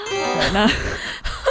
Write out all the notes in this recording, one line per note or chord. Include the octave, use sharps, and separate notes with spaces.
B3 C#4 D#4 G4 C5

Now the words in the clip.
对，那。